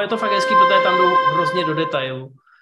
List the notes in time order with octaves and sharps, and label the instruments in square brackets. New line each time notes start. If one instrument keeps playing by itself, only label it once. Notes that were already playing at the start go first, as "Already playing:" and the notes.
[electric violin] C5 C6